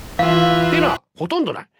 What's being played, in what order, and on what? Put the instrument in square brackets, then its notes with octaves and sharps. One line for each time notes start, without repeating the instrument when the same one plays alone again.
[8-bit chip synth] E3 F4 [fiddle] E5 F#6 [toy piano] F5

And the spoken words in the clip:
ていうのはほとんどない。